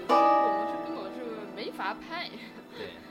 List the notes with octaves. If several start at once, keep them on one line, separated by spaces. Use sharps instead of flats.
E4 D5 D#5 G#5